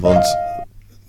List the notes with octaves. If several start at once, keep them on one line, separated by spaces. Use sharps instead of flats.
D#5
F5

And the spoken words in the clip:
Want